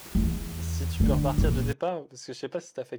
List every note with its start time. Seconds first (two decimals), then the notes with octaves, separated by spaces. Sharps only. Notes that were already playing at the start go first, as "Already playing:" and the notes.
0.15 E2
1.00 D3
1.38 A#2